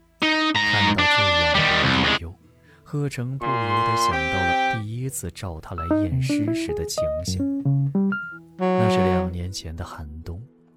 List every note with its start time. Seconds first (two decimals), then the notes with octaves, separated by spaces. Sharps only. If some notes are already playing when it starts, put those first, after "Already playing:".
0.23 D#4
0.56 G#2 A#5
0.99 D4
1.55 D#3 G3
1.82 C2
2.04 C2 G#3
3.40 A#2 C6
4.11 C4 G4 G5
5.78 E6
5.91 D#4
6.12 C3
6.30 D4
6.48 E4
6.69 G#4
6.98 D#5
7.28 F#2
7.40 C#4
7.65 C#3
7.95 G3
8.12 F6
8.61 F#3